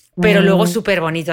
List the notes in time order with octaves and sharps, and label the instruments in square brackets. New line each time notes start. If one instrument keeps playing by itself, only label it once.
[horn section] F3